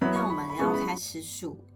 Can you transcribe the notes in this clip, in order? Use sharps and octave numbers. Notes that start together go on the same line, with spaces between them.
F#3 B3 E4 B5
C#6
B5
B5
C#3 G#3 B3 E4 C#6
B5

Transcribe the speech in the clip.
那我们要开始数。